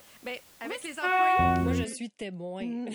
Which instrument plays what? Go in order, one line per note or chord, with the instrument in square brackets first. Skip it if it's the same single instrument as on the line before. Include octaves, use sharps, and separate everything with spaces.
[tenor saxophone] F#4
[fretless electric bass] F2